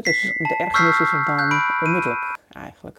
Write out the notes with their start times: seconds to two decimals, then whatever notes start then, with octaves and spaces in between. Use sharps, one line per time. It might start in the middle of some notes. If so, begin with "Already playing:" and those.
0.05 B6 C7
0.45 A5
0.74 C#6 E6 F6 G6 B6 C7
1.39 F#6 G6
1.51 B5 D7
1.86 D#7